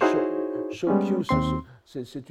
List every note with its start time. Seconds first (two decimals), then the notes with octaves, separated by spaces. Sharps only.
0.01 D#4 E4 F#4 G#4 C5 C#5
0.87 G3 G#3 B3 C#4
1.29 D#2 C4 C6